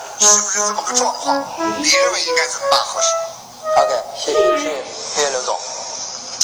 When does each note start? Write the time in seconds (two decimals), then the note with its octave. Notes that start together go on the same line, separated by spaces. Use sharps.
0.21 G#3
0.56 G#3
0.90 B3
1.25 C#4
1.59 E4
1.93 C#5
2.28 B4
2.61 C#5
2.96 E5
3.64 D#5
4.34 D#5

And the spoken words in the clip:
是不是这么个状况？你认为应该怎么办合适？OK，谢谢，谢谢，谢谢刘总。